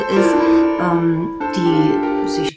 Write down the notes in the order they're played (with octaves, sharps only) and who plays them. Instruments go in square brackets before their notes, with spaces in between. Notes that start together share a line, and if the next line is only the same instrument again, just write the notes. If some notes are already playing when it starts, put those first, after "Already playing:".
Already playing: [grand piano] A4 C5
C5
[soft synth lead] F4 [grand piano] A#4 D5
[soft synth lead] E4
D4
E4
E4
[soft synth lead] D4 [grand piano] A4 C5
[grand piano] G4
F4 A4
G4 A#4
G4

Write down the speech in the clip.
ist, ähm, die sich